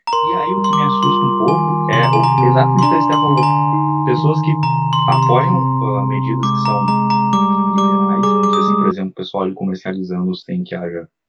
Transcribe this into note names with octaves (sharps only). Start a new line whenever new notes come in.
A#5
A#4 C6
G3
C6
D6
F4 C6
D#3 G#5
C3 C6
A#5
G#5
A#5
C3 G#5
C6
D4 A#5
C6
D3
G#5
A#5
D#4
D#3
C3 A#5
C6
C3 A#5
C6
C4
C3
G#3 D6
A#5
G#3 A#5
A#5
G3 D6
G3 D6
G#4 D6
D6
D#6
G#3